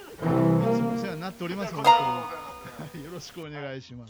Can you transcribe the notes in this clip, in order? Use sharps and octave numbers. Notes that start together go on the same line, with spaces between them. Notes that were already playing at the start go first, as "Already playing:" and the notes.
C2 E3
A#3
B3 F5 A#5